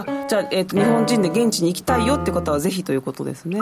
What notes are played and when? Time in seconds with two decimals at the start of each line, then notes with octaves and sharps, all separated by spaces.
0.08 C#4
0.77 D3 D#3 B3 C5
1.88 E2 F3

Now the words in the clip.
あじゃあ、えっと日本人で現地に行きたいよって方はぜひということですね。